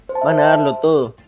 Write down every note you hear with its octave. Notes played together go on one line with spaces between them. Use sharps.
C5
A5
E5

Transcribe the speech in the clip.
van a darlo todo.